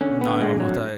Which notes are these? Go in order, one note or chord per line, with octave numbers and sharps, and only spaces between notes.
D3 C#4
B3
D3
G#3
F2
F#3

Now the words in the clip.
No, a mí me Ex gusta Machina.